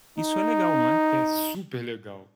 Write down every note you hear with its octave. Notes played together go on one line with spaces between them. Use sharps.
D#4